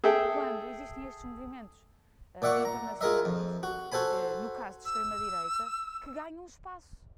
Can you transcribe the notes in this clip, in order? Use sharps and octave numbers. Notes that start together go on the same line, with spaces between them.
G#4 A4 E5 G5
A#2 D5 E5 F#5 C#6
A#5
F4 G#4 A#4 D#5 E5
F2
F#4
F#4 A4 C5 G#5 B5
E6